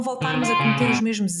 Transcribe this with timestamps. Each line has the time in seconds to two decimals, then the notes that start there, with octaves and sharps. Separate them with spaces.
0.21 D#3
0.42 F4
0.60 C#3
0.81 B2